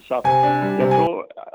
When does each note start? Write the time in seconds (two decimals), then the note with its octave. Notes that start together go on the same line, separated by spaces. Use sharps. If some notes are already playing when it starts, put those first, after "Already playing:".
0.24 C3 G#5
0.43 D4
0.62 G3
0.80 C3
0.91 G#5